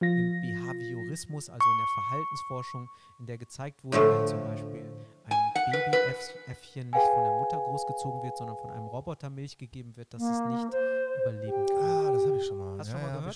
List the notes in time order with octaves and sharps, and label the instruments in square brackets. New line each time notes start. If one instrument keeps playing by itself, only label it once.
[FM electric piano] F3 F4 A#6
[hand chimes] C#6
[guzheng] A2 D3 F3 A3
[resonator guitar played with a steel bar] G#5
F#5
B4
B4
[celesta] G#4 B4 F5 G5 G#5
[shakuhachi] A#3
C5
[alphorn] G4 [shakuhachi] G5